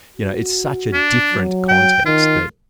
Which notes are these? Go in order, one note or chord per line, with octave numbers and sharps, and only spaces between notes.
F#4
D4
F#3
G5
D#3 F4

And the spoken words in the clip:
You know, it's such a different context that,